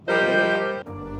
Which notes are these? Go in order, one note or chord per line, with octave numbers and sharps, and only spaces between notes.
F3 G3 G4 A#4 C5 D#5